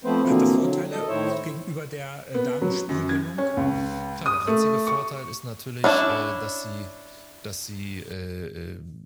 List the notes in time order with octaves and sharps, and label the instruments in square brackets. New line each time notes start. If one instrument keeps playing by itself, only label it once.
[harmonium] F3 A3 B3 C4 B4 C5
B2 D3 E3 F3 A#3 C4
D3 F#3
A4 D#5
A2 D#3 E4 C5 C#5 E5
[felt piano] B3
F#3
F#2
G#6
C#4
C#2
D#6
A3
C#6
[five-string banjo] C#4 D4 E4